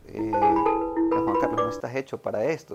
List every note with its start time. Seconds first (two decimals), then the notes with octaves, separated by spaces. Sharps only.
0.19 E4
0.33 C5 A5
0.42 G#4 G#5
0.50 E4
0.56 B5
0.65 A4 B4 A5
0.81 B4
0.97 E4
1.11 A4 B4 B5
1.28 F4 C6
1.34 B4 B5
1.43 D4
1.58 B4 D5 D6